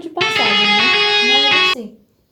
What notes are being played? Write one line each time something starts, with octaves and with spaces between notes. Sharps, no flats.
A4
G#4
A4
G#4
G#4
F#4
G#4
F#4